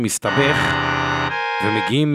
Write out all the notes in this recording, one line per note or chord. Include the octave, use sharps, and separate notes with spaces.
E2 C3 D4 A#5 F#6
A#4 C5 G#5